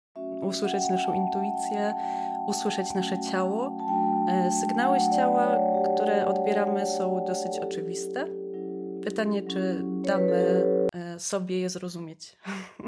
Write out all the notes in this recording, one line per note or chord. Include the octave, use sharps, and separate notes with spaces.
F#3 A3 C#4 F#4 E5
F#5
G5
F#5
A5
F#3 A3 C#4 F#4 G5
G5
A5
F#3 A3 C#4 F#4 G5
F#3 A3 C#4 F#4
A5
F#3 A3 D4 F#4 G5
F#3 A3 D4 F#4 F#5
D5
C#5
F#3 A3 D4 F#4 G4
F#3 A3 D4 F#4
A4
F#3 C#4 E4 G4
F#3 C#4 E4
F#3 C#4 E4
C#5
B4
A4
F#3 C#4 E4 G4